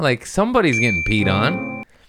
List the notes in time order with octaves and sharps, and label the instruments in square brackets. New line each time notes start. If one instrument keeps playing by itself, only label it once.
[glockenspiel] D7
[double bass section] A2 C#3 C4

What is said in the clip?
Like, somebody's getting peed on.